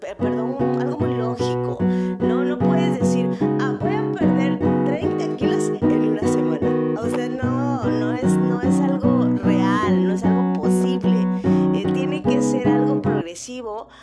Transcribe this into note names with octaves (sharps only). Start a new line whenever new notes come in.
C#3 B3 F#4
C#3 B3 F#4
B2 B3 F#4
B2 B3 F#4
F#3 B3 F#4
F#3 B3 F#4
C#3 F#3 B3 F#4
C#3 F#3 B3 F#4
C#3 G#3 D#4 F#4
C#3 G#3 D#4 F#4
C#3 F#3 B3 D#4 F#4
C#3 F#3 B3 D#4 F#4
D#3 G#3 D#4 F#4
D#3 G#3 D#4 F#4
D#3 B3 D#4 F#4
D#3 B3 D#4 F#4
D#3 B3 F#4
D#3 B3 F#4
B2 B3 D#4
B2 B3 D#4
D#3 F#3 C#4 F#4
D#3 F#3 C#4 F#4
B2 F#3 B3 D#4
B2 F#3 B3 D#4
F#3 C#4 F#4
F#3 C#4 F#4
F#3 B3 F#4
F#3 B3 F#4
D#3 F#3 C#4 F#4
D#3 F#3 C#4 F#4
C#3 G#3 B3 D#4
C#3 G#3 B3 D#4
C#3 G#3 D#4 F#4